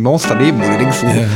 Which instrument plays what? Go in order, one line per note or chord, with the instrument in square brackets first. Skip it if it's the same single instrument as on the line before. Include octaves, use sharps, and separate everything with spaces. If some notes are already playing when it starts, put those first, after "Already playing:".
[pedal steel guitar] G3 A4 [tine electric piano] G#3 A#3 D4 [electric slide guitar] F#4
[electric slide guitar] D#3 B3 [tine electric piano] F#4 A#4 C#5 [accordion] E5 A5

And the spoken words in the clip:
Maus daneben, wo du denkst so, Ja.